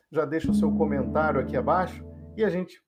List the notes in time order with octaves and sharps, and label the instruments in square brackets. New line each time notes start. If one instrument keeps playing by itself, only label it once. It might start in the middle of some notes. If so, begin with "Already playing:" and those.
[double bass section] E2 D3 A3 [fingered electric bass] G#3 C#4